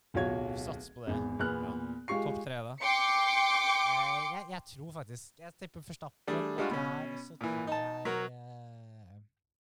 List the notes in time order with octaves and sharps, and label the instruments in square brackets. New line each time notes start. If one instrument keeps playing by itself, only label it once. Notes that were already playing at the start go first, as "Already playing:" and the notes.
[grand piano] D1 B1 F4 F#4 C#5 G#6
G#1 E2
E2 A#2 B3 F6 F#6
G#3 F4 G4 C#6 C7
[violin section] G5 C6 D6 C#7
[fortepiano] G3 A3 D4 G#4
G3 G#3 D4 F4 F#4
B2 C#4
A#2 E3
D#4 A5
F#3 A#4 C#6